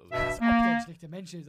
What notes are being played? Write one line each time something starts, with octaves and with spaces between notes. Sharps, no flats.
G2 B2 E5
A#3